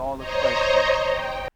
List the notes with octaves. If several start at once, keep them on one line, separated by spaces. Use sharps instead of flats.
C5 C#5 D#5 A#5
G5